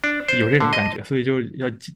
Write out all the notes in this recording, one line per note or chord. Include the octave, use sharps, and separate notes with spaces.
D4
C5
D3
D#5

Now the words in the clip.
有这种感觉，所以就要。